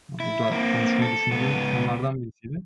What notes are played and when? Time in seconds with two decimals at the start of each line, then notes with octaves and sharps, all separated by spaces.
0.20 E4
0.52 A#3 C4
1.02 A4
1.31 C#2 B3